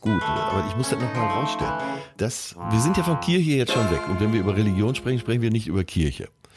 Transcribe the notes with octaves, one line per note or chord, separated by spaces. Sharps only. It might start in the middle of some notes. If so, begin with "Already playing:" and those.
B4
A3
A3
A4
C#4
D#4
F3
A3
E3
C#3
F2
G#3 F4 C5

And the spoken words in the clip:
gut. aber ich muss das nochmal rausstellen. Das, wir sind ja von Kirche jetzt schon weg. Und wenn wir über Religion sprechen, sprechen wir nicht über Kirche.